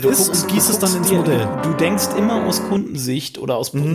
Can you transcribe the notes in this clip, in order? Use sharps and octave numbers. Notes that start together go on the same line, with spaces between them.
G1 G3
G2
F#3
G1
F#3 A3
A#3
G1
C4
G2
C4
F#1 D4
C4
F#2
C4
F#1
A3
F#3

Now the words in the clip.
ist und gießt es dann ins dir, Modell. Du, du, denkst immer aus Kundensicht oder aus mhm.